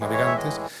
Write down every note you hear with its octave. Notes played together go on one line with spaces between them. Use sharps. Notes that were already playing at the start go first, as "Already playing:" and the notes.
Already playing: A2 E3 G#3
C#5
E5
D#5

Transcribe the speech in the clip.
navegantes,